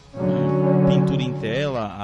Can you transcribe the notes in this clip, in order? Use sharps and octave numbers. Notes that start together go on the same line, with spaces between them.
D3 F#3 C#4